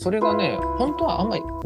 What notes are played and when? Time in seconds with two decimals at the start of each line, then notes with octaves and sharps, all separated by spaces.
0.21 E4 F4 B4